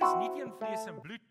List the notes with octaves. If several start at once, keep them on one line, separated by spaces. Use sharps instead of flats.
C4 E4 F#4 C5
A3 A5